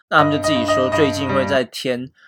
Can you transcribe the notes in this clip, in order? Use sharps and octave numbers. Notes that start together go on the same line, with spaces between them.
G2 D#5
D#5
G2
D#5
G2 D#5
G3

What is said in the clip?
那他们就自己说，最近会在添